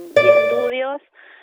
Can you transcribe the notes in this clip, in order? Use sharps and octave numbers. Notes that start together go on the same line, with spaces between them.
D5